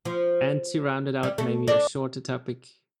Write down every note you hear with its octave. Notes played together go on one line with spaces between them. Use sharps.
F3
G3
A3
D4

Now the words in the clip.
And to round it out, maybe a shorter topic